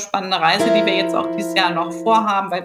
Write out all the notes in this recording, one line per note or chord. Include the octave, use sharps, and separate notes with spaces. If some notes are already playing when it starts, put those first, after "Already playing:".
F3 E4 A#4